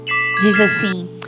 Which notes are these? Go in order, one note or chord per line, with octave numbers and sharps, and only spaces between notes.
D6 B6 C7 E7 F#7
D6 G#6
F6 G#6 A6 B6 C7 E7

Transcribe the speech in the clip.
diz assim: